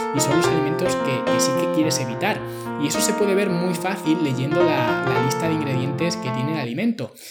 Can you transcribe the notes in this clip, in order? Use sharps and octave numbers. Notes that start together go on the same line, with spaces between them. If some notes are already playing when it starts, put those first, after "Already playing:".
Already playing: A#3 A4
F3 D#4
F4
C3 G4
F3
C4
A#3
F3 C4
F3
C3
A#2
A#2
A#3
A#3 D#4
A#3
F3
F3
A#3
F3
F4
A#2 D#4
D#4
F3 F4
G4
A#3 A4
A2
F3
A3
A3